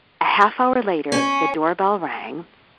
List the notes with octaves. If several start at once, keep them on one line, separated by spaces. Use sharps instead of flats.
C#4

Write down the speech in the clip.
A half hour later, the doorbell rang